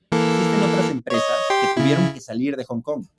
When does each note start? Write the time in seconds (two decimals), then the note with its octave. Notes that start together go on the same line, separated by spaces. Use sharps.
0.12 E3 A#3 A4
1.10 C#5 D#5
1.50 G4 G5 C6
1.77 C#3 E4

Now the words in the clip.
Existen otras empresas que tuvieron que salir de Hong Kong.